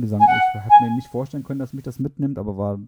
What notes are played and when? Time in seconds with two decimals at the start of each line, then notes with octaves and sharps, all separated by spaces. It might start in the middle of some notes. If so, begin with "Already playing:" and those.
0.20 G#5
0.27 F#5
0.70 G#5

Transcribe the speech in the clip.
Die sagen, uh, ich habe mir nicht vorstellen können, dass mich das mitnimmt, aber war